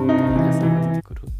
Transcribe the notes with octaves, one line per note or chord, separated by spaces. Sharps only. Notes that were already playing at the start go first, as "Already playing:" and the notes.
Already playing: G2 C3
D#4
E3
E3